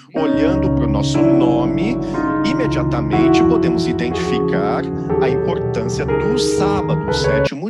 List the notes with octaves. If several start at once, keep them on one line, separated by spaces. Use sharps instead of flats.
C#3 C#4 D#4
C#2
C#2
C#2
C#2
C#2
F#3 D4 E4
F#3
G1
F#3
F#3
F#3
C#3 D#4 F4
C#3
E3
C#2
E3
E3
E2 E4 F#4
F3
E2
E2
E2
E2
F3 F#4 G#4
C#3
F3
F3
C#3
D#2
F#3 G4 A4
B2
B2
B2
F#3
C#2
D#3 G#4 A#4
D#3
D#3
D#2
D#2
D#2
C#2 A4 B4
C#3 B4 C#5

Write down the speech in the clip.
olhando para o nosso nome, imediatamente podemos identificar a importância do sábado, o sétimo